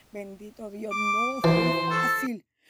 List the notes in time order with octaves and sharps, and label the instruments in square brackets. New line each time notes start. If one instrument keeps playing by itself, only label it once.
[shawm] D6
[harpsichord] E3 [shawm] C5
[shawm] A4